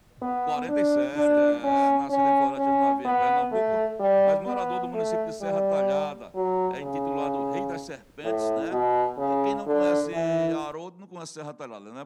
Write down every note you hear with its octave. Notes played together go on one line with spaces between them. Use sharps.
B3
D4
D4
C#4
C#4
C#4
B3
A3
G3
B3
A3
G3
F#3
C#3
A2
B2
C#3
D3
E3